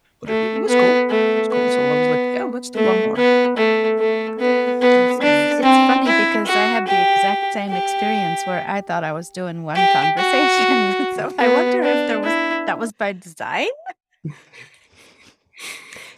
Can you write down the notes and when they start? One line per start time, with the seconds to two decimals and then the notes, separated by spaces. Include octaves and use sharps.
0.27 A3
0.68 B3
1.09 A3
1.51 B3
2.75 A3
3.16 B3
3.57 A3
3.98 A3
4.39 B3
4.81 B3
5.22 D4
5.63 C4
6.05 E4
6.46 F#4
6.87 G4
7.70 G4
9.75 G4
10.17 F#4
11.40 B3
11.82 D4
12.24 E4